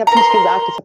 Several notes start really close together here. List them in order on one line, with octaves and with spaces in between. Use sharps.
A#5 A#4 C6